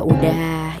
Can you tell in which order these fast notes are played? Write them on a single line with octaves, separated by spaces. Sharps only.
C#3 C4 G2 G#3